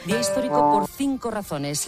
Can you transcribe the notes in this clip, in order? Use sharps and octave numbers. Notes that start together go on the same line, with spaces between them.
G3
D3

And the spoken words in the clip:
Día histórico por cinco razones.